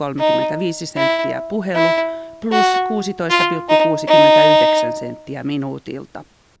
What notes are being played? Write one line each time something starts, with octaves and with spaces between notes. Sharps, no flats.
D#4
E4
E4
F#4
F4
D#4
D#4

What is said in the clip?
senttiä puhelu plus 16,69 senttiä minuutilta.